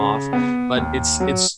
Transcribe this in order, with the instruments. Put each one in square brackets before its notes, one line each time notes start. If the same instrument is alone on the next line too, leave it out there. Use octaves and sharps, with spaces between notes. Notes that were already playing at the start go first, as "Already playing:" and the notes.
Already playing: [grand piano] C#3
B3
D#2
F#3